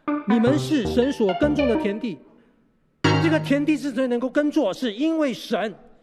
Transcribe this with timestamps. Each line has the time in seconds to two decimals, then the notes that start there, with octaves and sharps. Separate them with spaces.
0.08 D4
0.30 B3
0.47 C3
0.69 E7
0.85 D#2
1.02 A5
1.29 F5
1.43 D2
1.59 D5
1.75 D#4
3.04 G#2 D#3 C#4 F#4 A#5 F6